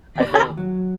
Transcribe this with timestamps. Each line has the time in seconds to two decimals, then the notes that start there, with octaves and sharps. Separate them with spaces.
0.16 D#2
0.57 F#3